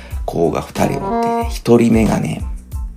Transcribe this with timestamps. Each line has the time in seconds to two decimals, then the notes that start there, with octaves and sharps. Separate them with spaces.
0.81 G#2
0.90 C#3
1.00 G3
1.10 A#3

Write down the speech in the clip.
子が2人おって、1人目がね、